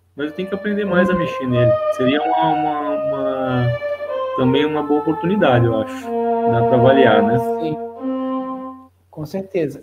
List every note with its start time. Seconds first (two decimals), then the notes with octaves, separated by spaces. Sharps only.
0.21 D5
0.86 C5
1.51 D#5
2.15 F#5
2.80 D#5
3.44 D5
4.09 C5
4.41 A#4
4.74 A4
5.39 C4
6.03 A#3
7.98 C4